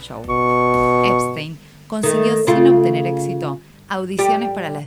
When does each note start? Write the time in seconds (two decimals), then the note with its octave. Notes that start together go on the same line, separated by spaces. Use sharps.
0.30 B2 C#6
2.03 D#3 A3
2.47 C#3 A3 F4
4.19 G3 G4